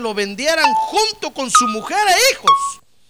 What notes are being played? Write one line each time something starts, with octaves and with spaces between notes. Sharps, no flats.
A5
D#6
C#6